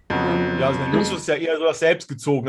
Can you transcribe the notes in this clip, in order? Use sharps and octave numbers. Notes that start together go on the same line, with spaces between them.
F2 C#3 F#3 B3